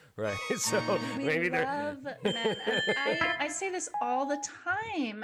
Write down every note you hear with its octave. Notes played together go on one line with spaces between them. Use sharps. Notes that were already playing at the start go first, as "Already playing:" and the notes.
C#6 D#6
A#2 D#4 A#5 C#6
G7
A6 G7
C7
E4 F4
G#5